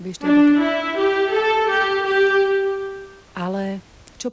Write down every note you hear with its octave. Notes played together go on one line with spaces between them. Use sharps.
D4
E4
G4
A4
G4
G4